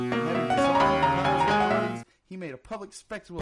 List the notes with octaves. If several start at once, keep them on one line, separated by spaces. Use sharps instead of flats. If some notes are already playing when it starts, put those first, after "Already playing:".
Already playing: B2
A#3
B2 E5
F#5
C#4
G#5
A#5
D#2 B5
C#3 A#5
D#2 G#5
A#5
G#3 G#5
F#5
A#2 E5